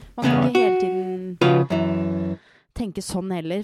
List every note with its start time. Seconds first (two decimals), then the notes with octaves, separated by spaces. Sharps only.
0.22 E2 C#3 B3 C#4
0.55 F#4
1.42 C#3 F3 F4 F#4 B4
1.70 F#2 E3